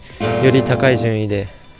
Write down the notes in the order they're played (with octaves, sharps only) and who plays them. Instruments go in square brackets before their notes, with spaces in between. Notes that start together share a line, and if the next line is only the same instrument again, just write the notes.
[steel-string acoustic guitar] E2 G2 A#2 G3 A3 F4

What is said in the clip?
より高い順位で